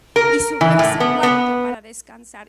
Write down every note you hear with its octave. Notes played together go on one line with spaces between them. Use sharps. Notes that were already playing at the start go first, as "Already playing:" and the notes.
A#4
E3
A2
B3
B3